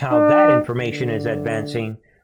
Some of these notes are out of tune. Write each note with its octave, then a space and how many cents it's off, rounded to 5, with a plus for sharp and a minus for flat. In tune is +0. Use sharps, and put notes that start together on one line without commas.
D4 +40
D3 -5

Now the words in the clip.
how that information is advancing